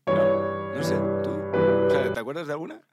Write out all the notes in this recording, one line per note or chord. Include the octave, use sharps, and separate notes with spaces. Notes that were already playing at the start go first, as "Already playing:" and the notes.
G2 E3 C#5
G2 E3
G2 E3 B4
B4